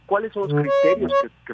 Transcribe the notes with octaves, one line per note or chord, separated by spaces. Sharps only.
D3
C#5
E2
C#5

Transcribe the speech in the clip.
cuáles son los criterios que,